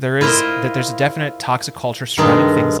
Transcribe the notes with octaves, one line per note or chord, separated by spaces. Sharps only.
E4 F4 A#4 C5 D#5
G2 D#3 G#3 A3 D#4 C6